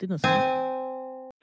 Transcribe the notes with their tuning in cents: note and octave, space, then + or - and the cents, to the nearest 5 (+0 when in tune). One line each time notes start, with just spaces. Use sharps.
C4 -10 G#5 +0